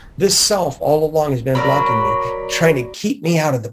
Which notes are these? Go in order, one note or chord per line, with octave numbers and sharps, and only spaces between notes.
F#3 A#4 D5 B5